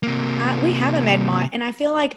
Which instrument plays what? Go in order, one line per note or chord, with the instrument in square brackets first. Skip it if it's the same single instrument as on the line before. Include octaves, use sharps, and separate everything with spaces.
[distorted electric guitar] C3 A#3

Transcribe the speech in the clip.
I, we have a Medmont, and I feel like